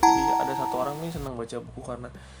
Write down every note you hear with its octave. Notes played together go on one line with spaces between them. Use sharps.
E4 F#5 A5 A#5